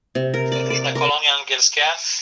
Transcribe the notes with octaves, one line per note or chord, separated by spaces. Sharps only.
C3
A#4
D5
D5
A#4